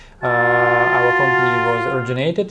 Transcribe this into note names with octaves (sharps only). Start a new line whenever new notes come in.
F4 F#4 A5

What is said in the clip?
Uh, our company was originated